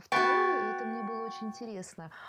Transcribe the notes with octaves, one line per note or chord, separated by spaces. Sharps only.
B3 F#4 G5 C#6 A6